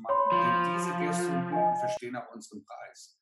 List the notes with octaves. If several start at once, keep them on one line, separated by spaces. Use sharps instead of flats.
C#5 B5 C6
F3
D#5 G#5